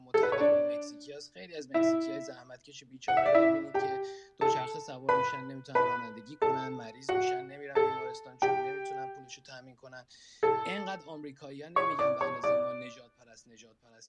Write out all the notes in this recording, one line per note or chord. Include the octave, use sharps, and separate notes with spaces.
A4
B4
C#5
D4 D5
E4 E5
F#5
E5
D5
E4 E5
G4 G5
A4 A5
B4 B5
B4 B5
A4 A5
F#4 F#5
A4 A5
G4 G5
A4 A5
C#5 C#6
D5 D6
C#5 C#6
D5 D6